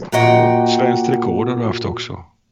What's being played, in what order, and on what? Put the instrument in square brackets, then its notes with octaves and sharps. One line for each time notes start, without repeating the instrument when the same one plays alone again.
[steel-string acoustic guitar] A#2 A#3 F#4 D#5 F#5 G5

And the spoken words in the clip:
Mm. Svenskt rekord har du haft också.